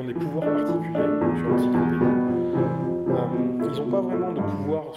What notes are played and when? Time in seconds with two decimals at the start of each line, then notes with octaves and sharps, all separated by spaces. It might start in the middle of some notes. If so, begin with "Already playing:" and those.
0.15 E3
0.42 A3 D4
0.68 E3
0.95 A3 D4
1.21 E2
1.48 B2 G3 B3
1.74 E2
2.01 B2 G3 B3
2.27 F2
2.53 C3 E3 G3 C4
2.80 F2
3.06 C3 E3 G3 C4
3.33 B2
3.60 A3 E4
3.86 B2
4.12 A3 E4
4.39 G2